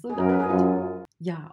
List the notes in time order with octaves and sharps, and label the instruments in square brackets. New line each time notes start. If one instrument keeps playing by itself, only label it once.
[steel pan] G#4
[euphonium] F#2 [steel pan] A#4
[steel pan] B4
G#4
[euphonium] F#2 [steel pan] F4